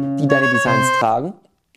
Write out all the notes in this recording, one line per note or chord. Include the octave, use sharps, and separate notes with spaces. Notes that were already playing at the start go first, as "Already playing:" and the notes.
Already playing: C#3 C#4
C#5
C#5
C#5
C3 C4 C5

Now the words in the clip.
die deine Designs tragen.